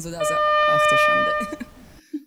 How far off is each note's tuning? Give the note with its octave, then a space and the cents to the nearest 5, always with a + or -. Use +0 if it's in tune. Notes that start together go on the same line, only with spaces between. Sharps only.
D5 +45